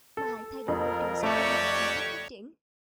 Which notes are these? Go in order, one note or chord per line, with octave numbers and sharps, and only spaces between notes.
A4
F2 A#4
A3 F#4 G4 A4 C#5 D5